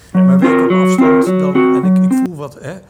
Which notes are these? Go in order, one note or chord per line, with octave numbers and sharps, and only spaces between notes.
F#3
C4 F4 A#4
F#3
C4 F4 A#4
F#3
C4 F#4
F#3
C4